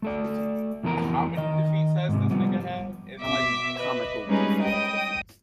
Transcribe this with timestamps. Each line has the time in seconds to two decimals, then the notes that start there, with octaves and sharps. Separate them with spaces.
0.02 A3 A4 D5
0.83 F2 E3 B3 A#4 A#5
1.37 D#3 D#5
2.09 G#2 C3
2.31 F3 G3 B3
3.20 B2 E5 D6
3.77 B4 D#5
4.27 G3 G#3 C#4 D#4 G#4 B4
4.62 D#5 G5 D#6